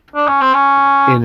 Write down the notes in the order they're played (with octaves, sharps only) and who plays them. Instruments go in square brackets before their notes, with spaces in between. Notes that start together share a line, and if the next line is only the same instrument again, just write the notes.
[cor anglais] D4
C#4
C4
C#4